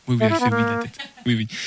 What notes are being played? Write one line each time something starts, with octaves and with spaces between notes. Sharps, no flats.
A3
E4
B3
A#3